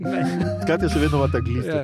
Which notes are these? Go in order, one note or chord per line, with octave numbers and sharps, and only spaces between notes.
C4 F5
F3 G5
G2 D#5
G3 F5
D#2 F5
D#6
D3 D6
F2 D#6
C3